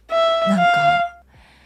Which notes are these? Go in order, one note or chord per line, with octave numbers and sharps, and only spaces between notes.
E5
F5